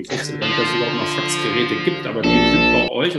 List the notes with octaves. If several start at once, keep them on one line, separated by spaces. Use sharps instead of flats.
D3
F3
A#1 F3 A4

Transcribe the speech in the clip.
Ich wusste gar nicht, dass es überhaupt noch Faxgeräte gibt, aber die sind bei euch